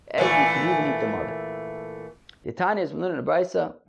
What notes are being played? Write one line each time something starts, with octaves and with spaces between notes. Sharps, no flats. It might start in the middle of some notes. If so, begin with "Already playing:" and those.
A#2 E3 A3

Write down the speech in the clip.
egg, you can even eat the mother. The Tanya is learning a Brisa.